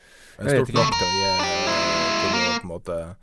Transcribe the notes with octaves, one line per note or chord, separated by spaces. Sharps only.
B2 A3
A#4
D4 G4
G#3 E4
A#3